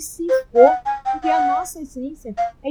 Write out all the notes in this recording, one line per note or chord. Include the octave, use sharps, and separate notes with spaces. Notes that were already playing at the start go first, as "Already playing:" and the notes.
C5
F5
F#5
G#5
G5
F#5
F5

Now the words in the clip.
se expor, porque a nossa essência é